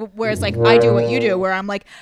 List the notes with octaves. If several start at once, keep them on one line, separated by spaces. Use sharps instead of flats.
B2
F#2
G#2
A#2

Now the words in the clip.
Whereas like I do what you do, where I'm like,